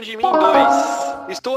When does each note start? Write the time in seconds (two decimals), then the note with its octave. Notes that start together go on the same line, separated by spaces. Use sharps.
0.23 F#4
0.34 D#4
0.44 E5
0.54 C#4
0.65 F5